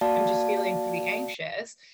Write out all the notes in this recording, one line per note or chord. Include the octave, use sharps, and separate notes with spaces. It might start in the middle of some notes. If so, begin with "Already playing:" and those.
A#3 F#4 D5 F5 A5